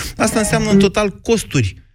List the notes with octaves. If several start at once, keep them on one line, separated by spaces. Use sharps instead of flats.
A3
D#5 G#5
D#3
G3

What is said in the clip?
Asta înseamnă în total costuri